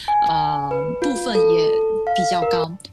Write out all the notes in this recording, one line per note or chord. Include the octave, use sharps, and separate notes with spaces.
G#5
B4
F4
A4
A4
F5
A#4